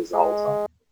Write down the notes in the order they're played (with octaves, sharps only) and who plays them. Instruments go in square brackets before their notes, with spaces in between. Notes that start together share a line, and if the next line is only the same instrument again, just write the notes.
[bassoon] G#3